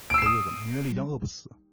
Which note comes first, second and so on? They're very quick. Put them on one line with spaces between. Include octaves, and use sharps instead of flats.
D7 E6 C7 E7 D#6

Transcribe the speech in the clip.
过日子吗？因为丽江饿不死，